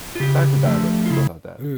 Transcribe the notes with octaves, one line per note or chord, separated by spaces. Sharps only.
F4
C#3 G4
F3 A3 D4
F4
C#3 E4